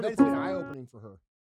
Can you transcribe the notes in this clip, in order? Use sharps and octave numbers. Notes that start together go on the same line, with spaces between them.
C#4